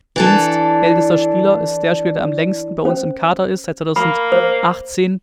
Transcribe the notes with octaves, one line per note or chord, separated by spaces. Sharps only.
E3 D4 A4
C#4 C5
A#3 B5
C5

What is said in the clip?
dienstältester Spieler ist der Spieler, der am längsten bei uns im Kader ist, seit 2018